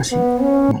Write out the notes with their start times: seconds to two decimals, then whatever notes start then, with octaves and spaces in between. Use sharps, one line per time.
0.12 B3
0.41 C#4